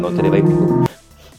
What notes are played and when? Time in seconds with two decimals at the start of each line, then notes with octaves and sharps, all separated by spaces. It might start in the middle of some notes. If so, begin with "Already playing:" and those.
Already playing: F3
0.18 D#3
0.45 F3
0.70 C3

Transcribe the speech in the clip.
non te ne vai più.